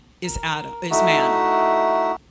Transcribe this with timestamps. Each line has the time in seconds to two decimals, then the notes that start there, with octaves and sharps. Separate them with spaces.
0.23 A#4
0.90 A3 D#4 E4 F#4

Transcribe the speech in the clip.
is Adam, is man.